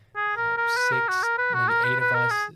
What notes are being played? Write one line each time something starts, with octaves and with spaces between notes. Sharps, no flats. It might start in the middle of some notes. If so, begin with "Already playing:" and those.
G#4
A#4
A#4
B4
A#4
F#4
A#4
B4
F#4
A#4
B4
B4
A#4
G#4